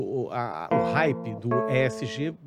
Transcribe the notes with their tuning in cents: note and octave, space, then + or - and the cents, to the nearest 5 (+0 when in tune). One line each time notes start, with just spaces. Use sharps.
F3 -35 A#3 -35 B4 +30
A3 +0 C#5 -15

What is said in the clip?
o, a, o hype do ESG